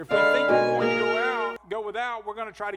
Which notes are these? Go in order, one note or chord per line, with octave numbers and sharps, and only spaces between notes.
D3 G#3 D5 F5 B5
G#2 B2 A#4 G#5
A#3 G#4 A#4